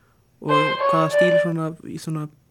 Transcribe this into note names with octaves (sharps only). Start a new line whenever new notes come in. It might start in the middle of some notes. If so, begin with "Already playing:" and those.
C5
C#5
D5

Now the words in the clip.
og, hvaða stíl svona í svona